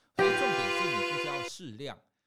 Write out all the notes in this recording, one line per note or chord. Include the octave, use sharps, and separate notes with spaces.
F4 G4 B4